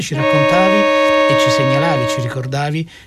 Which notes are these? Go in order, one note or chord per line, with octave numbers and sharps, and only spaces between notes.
D#4 C#5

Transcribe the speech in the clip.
ci raccontavi e ci segnalavi, ci ricordavi